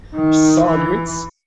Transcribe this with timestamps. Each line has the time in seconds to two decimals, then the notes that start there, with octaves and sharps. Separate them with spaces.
0.14 D#3
0.64 E3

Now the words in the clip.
solutes,